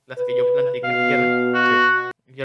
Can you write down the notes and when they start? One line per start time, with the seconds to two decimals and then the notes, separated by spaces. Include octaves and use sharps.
0.18 B4
0.84 B2 F5
1.55 F#4